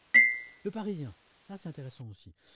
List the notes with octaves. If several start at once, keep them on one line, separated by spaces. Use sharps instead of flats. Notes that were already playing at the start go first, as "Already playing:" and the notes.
B6 C7